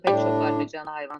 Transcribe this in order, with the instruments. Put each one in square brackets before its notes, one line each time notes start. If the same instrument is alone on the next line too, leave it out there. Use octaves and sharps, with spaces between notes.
[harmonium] A2 D4 [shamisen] G3